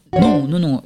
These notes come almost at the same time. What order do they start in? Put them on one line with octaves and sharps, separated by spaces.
F#4 C#5 C#4 C5 D4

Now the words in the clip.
Non, non, non.